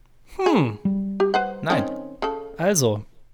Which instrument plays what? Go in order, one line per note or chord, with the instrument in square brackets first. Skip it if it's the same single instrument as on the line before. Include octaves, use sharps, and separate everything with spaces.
[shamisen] G#4
[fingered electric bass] G3
[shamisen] G4
B4 C5 F#5
D#3 C4 C#4
C#3 A4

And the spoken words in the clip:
Hm. Nein. Also,